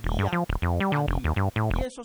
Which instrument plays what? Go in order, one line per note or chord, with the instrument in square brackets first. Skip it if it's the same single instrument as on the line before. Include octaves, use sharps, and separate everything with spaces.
[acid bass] D#1
G2
F3
D1
F2
G3
D3
F1
D#2
G2
A2
E1